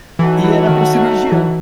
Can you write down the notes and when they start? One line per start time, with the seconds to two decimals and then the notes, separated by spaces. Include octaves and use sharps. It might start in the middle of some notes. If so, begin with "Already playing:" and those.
0.19 E3 F#3 A3 D#4 F#4
0.44 E3
0.69 D#3
1.32 E3